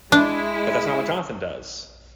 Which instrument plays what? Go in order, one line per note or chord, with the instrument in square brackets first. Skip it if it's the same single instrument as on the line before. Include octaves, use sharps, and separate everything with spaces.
[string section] G#3 E4 [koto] D4